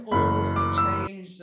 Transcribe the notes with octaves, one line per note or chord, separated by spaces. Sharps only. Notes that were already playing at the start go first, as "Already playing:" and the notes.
F#1 F#2 E3 B5
D6
E6